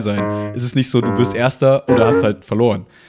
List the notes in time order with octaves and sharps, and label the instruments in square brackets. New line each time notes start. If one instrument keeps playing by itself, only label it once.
[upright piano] G#2
G2
[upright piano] F2 [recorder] B4
[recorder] A#4
A4
[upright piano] F#2
[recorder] A#4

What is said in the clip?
sein. Es ist nicht so, du wirst Erster oder hast halt verloren.